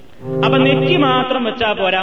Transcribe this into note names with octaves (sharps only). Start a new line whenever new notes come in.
C3 D#3